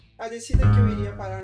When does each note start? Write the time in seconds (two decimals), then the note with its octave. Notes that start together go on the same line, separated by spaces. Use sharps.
0.53 A2
0.62 G#2